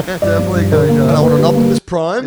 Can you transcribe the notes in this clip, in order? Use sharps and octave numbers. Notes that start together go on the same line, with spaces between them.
G2 D5
F3
G2
D3 A#4
A#3
D3
A#3 B4
G3
A#3